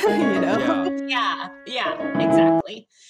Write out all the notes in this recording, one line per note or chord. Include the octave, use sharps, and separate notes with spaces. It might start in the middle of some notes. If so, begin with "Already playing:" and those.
G#3 G#4
C#4 C#5
D#4 D#5
C#4 C#5
D#4 D#5
C#4 C#5
E3 E4
E3 E4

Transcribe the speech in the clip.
you know? yeah. Yeah yeah exactly.